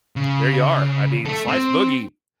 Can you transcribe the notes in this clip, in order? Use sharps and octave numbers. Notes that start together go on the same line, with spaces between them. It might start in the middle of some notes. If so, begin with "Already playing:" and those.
C#3
A3 A4
C4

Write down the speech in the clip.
there you are. I mean, Slice Boogie